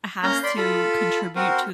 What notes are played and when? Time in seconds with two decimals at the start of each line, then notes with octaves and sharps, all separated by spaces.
0.23 A#3 C#4 F5 A#5 G6
0.43 D5 B5 C6
0.57 F4 A4 B5
1.36 C4 F#4 A#4 C5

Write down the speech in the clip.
has to contribute to